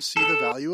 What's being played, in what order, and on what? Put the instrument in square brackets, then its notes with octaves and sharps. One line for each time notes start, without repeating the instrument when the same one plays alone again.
[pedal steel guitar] A4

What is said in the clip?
see the value